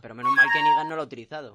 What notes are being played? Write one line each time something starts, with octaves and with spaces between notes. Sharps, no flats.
C#6
G#6
A#5